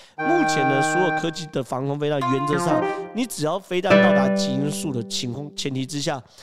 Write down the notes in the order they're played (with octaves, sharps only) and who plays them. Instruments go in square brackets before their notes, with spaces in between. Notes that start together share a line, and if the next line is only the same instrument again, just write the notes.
[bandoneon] D#3 G5
[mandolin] F4
[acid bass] F3
[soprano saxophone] D#4
G4
[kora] G3 B4 D5 E5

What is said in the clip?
目前呢，所有科技的防空飞弹，原则上你只要飞弹到达极音速的情况前提之下，